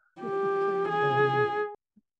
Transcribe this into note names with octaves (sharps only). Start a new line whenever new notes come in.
G4
G#4